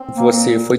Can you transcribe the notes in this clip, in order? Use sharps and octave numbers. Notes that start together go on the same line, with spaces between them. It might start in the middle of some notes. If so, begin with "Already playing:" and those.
Already playing: C4
A#2 A#3